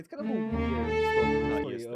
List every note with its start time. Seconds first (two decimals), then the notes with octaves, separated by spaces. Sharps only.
0.20 A3
0.53 D#2 D#3 A#3
0.87 A4
1.21 D2 D3